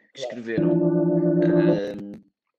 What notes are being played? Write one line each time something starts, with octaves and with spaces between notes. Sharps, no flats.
E3 F3 D4